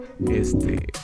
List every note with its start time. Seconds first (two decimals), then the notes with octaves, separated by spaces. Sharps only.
0.19 F#2 D#3 F#3 B3 F#4
0.53 G#1 F#2 D#3